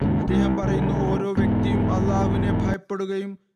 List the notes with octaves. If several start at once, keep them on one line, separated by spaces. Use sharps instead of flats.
D#2 G#2 C#3
C2
B1 D3
E1 G#2 B3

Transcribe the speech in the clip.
അദ്ദേഹം പറയുന്നു ഓരോ വ്യക്തിയും അള്ളാഹുവിനെ ഭയപ്പെടുകയും